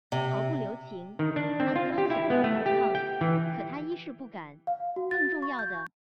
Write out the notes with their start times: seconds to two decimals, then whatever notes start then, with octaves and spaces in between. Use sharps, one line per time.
0.12 C3
1.19 D#3
1.36 D4
1.60 C4
1.76 F4
1.98 G4
2.10 E4
2.30 B3
2.44 A3
2.66 G4
2.95 G5
3.21 E3
4.67 F5
4.96 F#4
5.11 A6
5.42 C#6
5.59 G6